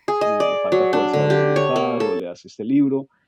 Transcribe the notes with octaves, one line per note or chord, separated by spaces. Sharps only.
G#4
D#5
D5
F#3
D4
D3
G4
C#5
A#3
A4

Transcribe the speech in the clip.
eh, le falta fuerza de voluntad o le hace este libro.